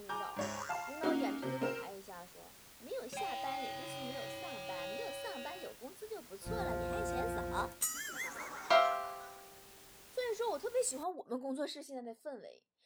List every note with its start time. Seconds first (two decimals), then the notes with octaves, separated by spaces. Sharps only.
0.09 G#5 A#5 D6 G6
0.36 G#2 C#5
0.69 F5 A5
1.03 A#3 C#4 D#4 F4 F#4
1.42 C3
1.61 C4 A#4 E7
3.14 C#5 G5
6.46 A#1 E2 F3
8.70 G4 C5 E5 F5